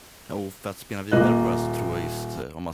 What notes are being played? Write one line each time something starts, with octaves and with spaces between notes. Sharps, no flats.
D#1 A#3 D#5 F#6